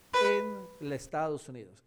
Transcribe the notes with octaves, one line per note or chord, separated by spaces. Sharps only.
B4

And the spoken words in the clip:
en los Estados Unidos.